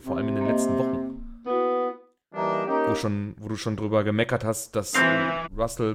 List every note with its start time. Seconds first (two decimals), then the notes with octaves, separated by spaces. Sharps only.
0.05 C3
0.41 A#3 D#5
1.46 B3 E4 F#4
2.34 E3 G3 A#3 D4 D#4
2.66 A#3 C#4 D#4 G4
4.95 E3 C4 F5